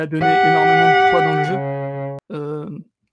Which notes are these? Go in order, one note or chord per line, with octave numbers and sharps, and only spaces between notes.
G4 F#5
C#3